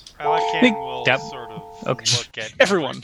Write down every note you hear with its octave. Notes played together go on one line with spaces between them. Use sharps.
A4 F5 G5 A5 A#5